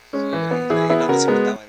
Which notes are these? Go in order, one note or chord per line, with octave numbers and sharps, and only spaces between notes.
G#3 C#4
E3
B3
E3 E4 G#4
B3 E4 G#4
B4
C#3 F#4 A#4
G#3 B3